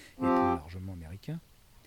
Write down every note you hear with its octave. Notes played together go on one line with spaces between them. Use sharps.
F3 C4 G4